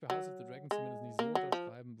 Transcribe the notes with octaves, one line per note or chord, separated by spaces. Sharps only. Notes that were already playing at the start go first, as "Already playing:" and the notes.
F#3
G#3
A#3
F#3
F3